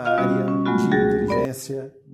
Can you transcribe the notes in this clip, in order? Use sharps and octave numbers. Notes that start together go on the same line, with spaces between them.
F4 D#5 F5 F6
B2 G3 B3 C#4 F#4
C#4
F#3 G#3 A3 B3 F4 F#4
D2 F#4 G#4 A6 A#6
A#4 D5 B5